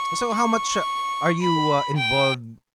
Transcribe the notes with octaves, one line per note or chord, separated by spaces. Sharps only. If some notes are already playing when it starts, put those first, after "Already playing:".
Already playing: C#6
C#6
B5
G5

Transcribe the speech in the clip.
So how much are you uh, involved?